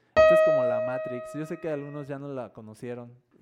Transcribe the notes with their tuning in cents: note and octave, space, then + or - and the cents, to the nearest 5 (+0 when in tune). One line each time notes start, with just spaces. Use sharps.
D#5 +20